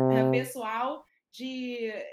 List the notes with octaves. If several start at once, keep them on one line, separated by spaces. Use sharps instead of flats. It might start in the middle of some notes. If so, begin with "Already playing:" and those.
Already playing: C3